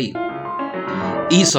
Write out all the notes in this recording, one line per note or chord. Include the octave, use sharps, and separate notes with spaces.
F4
C#2
C6
C#4
F#3
G2
D1
D5
E4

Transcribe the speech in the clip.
ir. Isso